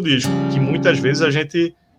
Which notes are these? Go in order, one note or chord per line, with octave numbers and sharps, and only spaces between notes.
C#3 F3 G3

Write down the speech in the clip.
disco, que muitas vezes a gente